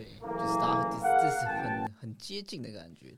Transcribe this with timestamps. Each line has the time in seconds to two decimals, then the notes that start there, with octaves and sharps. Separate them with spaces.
0.22 F#1 E3 A3 A#3
1.02 G#4 A#4 F5 F#5
1.46 A1 F#2 B2 G5 A5